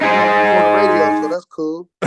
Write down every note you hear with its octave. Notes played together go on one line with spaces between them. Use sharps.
D#4 G#4 C5